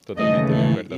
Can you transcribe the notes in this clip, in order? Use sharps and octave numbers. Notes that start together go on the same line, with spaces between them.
D#2 C#3 E3 A3 D#5